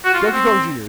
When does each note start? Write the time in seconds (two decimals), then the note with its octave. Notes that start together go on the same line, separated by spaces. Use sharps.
0.05 F#4
0.14 F4
0.23 F#4
0.33 C4